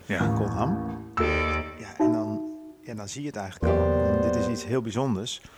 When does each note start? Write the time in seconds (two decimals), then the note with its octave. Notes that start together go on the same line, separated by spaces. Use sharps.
0.20 A1 D#2
1.17 D#2 A4 D5 E6
2.00 D#4 F#4 E5
3.63 E2 F#3 A#3 B3 G4 C5 D5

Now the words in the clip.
Ja. Colham. Ja, en dan, ja, dan zie je het eigenlijk al. Want dit is iets heel bijzonders.